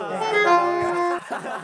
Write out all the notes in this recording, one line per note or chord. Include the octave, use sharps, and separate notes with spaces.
A4
G#4
F4
F4
F4